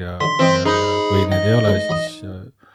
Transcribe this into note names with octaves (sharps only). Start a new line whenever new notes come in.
D3 D#3 F#3 C6 B6
E3 C4 E4 D#5
D#4 G#4 B5
D#5 F#5 G5
G#3 A3 B4
F#3 B5 D#6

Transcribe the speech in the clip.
ja, ja, ja kui need ei ole, siis äh,